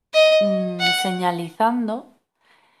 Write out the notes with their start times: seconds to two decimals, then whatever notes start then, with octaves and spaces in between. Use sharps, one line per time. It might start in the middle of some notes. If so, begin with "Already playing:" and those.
0.14 D#5
0.79 F#5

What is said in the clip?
Mm, señalizando